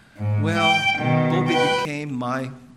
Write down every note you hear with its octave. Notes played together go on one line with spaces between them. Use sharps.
G#2
G5
B2 D#3
B4 G5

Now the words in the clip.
Well, Bobby became my